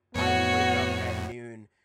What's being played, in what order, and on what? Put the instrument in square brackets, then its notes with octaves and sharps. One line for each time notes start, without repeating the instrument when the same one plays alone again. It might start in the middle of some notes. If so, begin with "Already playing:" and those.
[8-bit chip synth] F2 A2 [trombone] B3 [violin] F#4 C#5